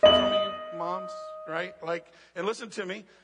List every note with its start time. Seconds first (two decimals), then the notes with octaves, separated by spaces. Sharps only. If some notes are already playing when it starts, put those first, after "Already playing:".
0.03 D#5 F#7